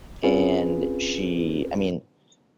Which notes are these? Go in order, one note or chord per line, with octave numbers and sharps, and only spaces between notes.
C4 C#4 F4 G#4 B4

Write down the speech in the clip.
and she, I mean,